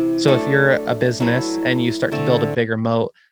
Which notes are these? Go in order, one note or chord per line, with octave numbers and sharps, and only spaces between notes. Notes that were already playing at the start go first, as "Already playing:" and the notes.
Already playing: C3 E3 E4
F#3 A3 D4 A4
F#3 A3 E4 B4
D3 A3 C4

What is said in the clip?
So if you're a business and you start to build a bigger moat,